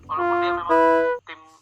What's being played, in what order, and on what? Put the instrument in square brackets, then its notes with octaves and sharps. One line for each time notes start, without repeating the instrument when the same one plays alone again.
[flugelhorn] F4
[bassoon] E4 [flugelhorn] B4